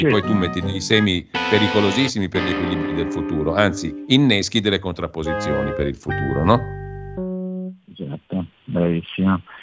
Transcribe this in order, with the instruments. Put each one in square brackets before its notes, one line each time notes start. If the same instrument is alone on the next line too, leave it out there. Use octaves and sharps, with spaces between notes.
[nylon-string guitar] F#4 A4 [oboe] C#5
[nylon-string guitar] B2 F#3 [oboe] D#5
[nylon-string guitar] E2 G2 C3
D3
[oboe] G#4
[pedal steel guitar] B3 B4 [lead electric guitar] C4 A4
[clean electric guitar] D4 G4 G#4 C5 D5 D#5
[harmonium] G#2 [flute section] G#4 [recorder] C5
[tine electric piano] G1 G4 G5 G6 A#6
F#3